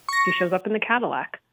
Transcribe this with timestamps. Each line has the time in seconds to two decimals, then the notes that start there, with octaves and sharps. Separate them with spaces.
0.09 C#6
0.13 A#6
0.17 C#7